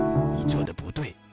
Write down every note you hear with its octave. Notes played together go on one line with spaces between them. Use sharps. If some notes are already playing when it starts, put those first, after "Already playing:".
Already playing: D3 A3 E4 F#4
D2
D3